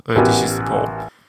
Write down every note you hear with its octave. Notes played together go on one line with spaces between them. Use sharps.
A1 B3 F#4 G4 A#4 G#5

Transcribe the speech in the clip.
øh, de sidste par år.